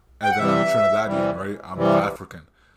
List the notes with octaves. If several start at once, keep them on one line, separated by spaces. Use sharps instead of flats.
G5
F#5
C3 E3 G3 E5
C3 E3 G3
C3 E3 G3